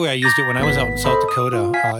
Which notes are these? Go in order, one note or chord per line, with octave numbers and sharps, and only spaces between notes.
A#5 D6 G6 A6 A#6
G#1 B3 B6
A4 C5 D#5 B5
D#6
F4
F5 G#5 B6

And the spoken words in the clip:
way I used it when I was out in South Dakota, uh,